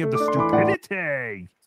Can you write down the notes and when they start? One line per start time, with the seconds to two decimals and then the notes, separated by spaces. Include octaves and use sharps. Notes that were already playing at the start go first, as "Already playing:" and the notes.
0.03 A3
0.15 D6
0.20 D4
0.28 C6
0.36 E3 B5 D6
0.53 A2 D5 F#5